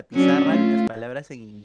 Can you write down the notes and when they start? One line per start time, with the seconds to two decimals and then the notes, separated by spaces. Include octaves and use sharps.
0.13 F#3 C#4 D4
0.49 A3 F4